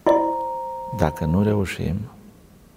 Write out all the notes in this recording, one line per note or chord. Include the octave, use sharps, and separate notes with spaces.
E4 C5 D5 A#5